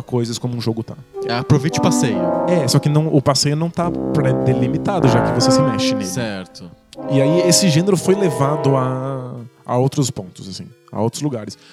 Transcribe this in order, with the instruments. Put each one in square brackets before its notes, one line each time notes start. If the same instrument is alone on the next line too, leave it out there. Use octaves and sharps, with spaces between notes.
[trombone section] G4
B3 D4
B2 E3 F3 C#4 D#4 E4
[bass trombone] C2
A1
C4
[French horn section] C#3 C4 D#4
E3 D#4 G4 A4 A#4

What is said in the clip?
coisas como um jogo tá. É, aproveite o passeio. É, só que não, o passeio não tá pré-delimitado, já que você se mexe nele. Certo. E aí esse gênero foi levado a, a outros pontos, assim, a outros lugares.